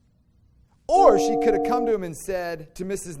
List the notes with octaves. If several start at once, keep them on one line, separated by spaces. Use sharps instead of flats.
D4 A#4 F5 F#5